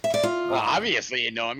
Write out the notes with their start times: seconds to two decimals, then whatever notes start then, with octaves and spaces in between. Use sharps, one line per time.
0.04 E5
0.14 D5
0.23 F4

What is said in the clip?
Well, obviously you know him.